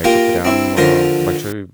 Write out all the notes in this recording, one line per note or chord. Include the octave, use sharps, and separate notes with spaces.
A#3 F4 G4 A#4
C4 E4
D3 F3 A#4 C5